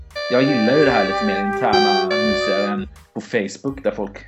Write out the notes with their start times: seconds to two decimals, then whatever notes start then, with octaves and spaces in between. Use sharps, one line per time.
0.16 D5
0.45 G4
1.73 F#4 G5
2.11 D5
2.41 D#6